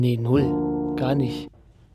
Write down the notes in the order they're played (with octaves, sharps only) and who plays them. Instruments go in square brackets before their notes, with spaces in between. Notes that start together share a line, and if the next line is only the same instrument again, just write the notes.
[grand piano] D2 D3 F3 A#3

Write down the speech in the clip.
Nee, null. Gar nicht.